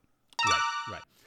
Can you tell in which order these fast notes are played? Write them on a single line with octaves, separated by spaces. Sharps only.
A#5 E6 D6 F#6